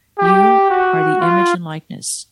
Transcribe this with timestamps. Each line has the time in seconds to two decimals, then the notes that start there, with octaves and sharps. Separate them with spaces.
0.19 G4
0.70 F#4
1.22 F4